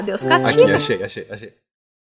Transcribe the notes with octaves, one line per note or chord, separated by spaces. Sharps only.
C3 G4
D3 A4